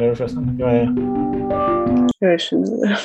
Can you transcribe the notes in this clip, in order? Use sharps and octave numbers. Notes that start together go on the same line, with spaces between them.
F3
B3
C3
B3
B3
G4
D4
G4
D5
F4
B3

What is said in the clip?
är du förresten? Jag är, jag är 29.